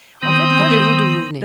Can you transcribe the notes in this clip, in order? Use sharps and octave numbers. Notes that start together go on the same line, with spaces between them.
D#3 B3 C4 D#6 G6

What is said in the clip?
en fait, rappelez-vous d'où vous venez.